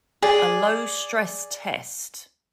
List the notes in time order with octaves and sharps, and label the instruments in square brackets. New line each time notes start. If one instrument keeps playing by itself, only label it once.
[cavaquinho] G#4 D5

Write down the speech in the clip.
a low stress test,